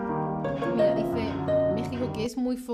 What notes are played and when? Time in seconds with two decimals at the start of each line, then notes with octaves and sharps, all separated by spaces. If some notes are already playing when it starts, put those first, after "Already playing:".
Already playing: G3 A#3
0.09 D#3
0.26 G3 A#3
0.44 C#3 C#5
0.61 A#3 C#5
0.65 F3
0.79 C#3 D#5
0.96 F3 A#3 E5
1.13 F#2
1.31 D3 F#3
1.47 F#2 D#5
1.65 D3 F#3
1.82 F#2
2.00 D#3 G3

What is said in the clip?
Mira, dice México que es muy